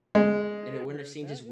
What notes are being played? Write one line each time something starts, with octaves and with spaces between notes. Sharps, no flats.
G#3